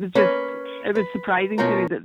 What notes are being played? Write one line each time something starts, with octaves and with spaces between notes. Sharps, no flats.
A#3 C#4 B4
B4
B2 A3 C#4 F4 A#4